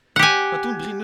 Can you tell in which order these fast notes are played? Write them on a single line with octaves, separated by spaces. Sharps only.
F#5 G4 G#5